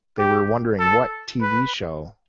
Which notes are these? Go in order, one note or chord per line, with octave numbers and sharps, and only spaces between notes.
G4
A4
B4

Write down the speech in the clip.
they were wondering what TV show